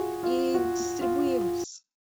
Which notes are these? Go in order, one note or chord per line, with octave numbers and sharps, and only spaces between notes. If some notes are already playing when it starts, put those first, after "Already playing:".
Already playing: F4 F#4 G#4
F4
F#4
F4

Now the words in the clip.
e distribuímos.